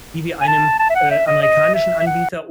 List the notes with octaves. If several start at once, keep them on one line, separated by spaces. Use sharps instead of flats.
G#5
A5
A5
E5
F#5
E5
D#5
D#5
E5
E5
F#5